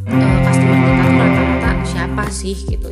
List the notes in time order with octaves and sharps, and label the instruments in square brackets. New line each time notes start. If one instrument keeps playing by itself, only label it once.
[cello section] C3 F3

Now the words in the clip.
uh, customer kita tuh rata-rata siapa sih gitu.